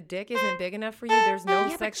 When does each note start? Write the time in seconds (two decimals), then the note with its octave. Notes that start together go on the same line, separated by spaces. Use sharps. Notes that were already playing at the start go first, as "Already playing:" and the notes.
0.35 C5
1.09 A4
1.48 G4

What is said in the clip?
dick isn't big enough for you, there's no Yeah, sex